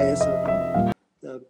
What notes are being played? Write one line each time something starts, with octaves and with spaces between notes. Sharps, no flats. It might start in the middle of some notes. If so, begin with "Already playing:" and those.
Already playing: F2 C3 E5
D#5
E5
A#2 G3 F5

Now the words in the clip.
eso, ¿no?